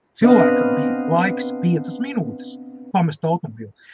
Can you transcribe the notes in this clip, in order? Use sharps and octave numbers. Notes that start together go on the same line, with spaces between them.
B3 C4 D4 B4 D#5 F5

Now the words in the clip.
cilvēkam bija laiks 5 minūtes pamest automobili.